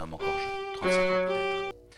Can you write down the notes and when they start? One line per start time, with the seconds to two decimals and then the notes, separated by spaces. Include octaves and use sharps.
0.20 G4
0.82 F#3
1.27 G4